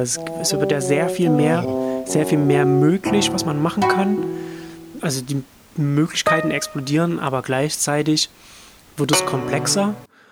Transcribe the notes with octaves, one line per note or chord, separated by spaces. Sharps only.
E3
G3
F#3
B3
C3
F#2
F#4
D2 A2 E4
F#4 F#5 G5 B5
E3
D#5
B2 D3 F#3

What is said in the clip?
Es, es wird ja sehr viel mehr, ja. sehr viel mehr möglich, was man machen kann. Also die Möglichkeiten explodieren, aber gleichzeitig wird es komplexer